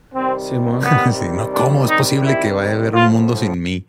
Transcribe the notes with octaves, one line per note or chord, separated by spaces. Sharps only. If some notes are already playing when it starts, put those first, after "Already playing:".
C3 D#3 G3 C4
B3
D4
D#4
E4
A2 F3 F4